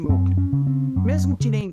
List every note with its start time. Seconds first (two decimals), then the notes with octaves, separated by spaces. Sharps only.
0.04 C#4
0.09 F#2 C4
0.38 C#4
0.52 C#3
0.67 C4
0.96 F#2
1.40 C#3